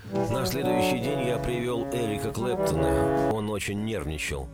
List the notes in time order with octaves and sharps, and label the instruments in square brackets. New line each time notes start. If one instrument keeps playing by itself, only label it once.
[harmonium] E3 G3
G3
F#3
E3
D3 F#3
C#3 E3
C#3
G3
F#3
E3 G3
D3
C#3 E3